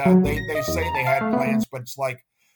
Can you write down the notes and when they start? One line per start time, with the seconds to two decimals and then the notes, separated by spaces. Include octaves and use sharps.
0.06 F#3
0.25 A1
0.36 A#6
0.55 D#5
0.68 E2
0.82 A#5
0.95 A5
1.07 F5
1.21 A3
1.33 B3
1.46 A3